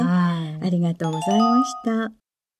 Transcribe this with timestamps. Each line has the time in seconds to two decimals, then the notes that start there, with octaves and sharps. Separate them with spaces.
1.04 G#5
1.13 A5
1.22 F5
1.31 F#5
1.40 D#6